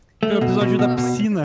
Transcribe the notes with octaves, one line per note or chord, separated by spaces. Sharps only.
A3
B2
B2
B2
B2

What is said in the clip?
que é o episódio da amo esse piscina.